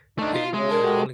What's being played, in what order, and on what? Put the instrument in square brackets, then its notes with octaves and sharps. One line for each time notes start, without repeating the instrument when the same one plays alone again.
[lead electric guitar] A3 D4 [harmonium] D#4
[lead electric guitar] F4
[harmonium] C#3 E5 [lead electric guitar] G#3
[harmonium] D4 A5 [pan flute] A#4
[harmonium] F#4 G4 A4